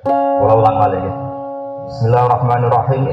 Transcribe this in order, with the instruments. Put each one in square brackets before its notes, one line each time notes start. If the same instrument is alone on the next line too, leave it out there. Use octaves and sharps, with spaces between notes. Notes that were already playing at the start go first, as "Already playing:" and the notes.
[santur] C#4 F5